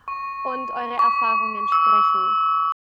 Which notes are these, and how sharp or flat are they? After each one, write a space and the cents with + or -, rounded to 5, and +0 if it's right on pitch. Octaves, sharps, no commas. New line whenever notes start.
C#6 -10
C#6 +45
E6 -25